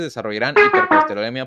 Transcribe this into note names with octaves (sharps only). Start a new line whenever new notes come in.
G#4
F#4
D#4